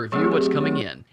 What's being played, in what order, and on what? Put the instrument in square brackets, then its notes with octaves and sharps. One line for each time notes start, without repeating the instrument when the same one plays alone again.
[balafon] F#3 A3 C4 G#4
G4
G#4
F#3 A3 C4